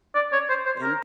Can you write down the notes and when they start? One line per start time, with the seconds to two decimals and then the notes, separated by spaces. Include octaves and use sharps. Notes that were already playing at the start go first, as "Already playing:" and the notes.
0.15 D5
0.33 C#5
0.49 C5
0.66 C5
0.83 A#4